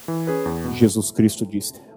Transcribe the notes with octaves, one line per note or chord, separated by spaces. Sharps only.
E3
C#4 G#4 B4
E2
B2 B3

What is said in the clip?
Jesus Cristo disse.